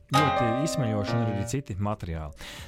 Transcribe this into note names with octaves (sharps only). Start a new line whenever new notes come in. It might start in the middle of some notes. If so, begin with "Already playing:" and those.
F#1 C4 C#4 D#5 G#5
D5
A#2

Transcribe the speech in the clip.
ļoti izsmeļoša un arī citi materiāli.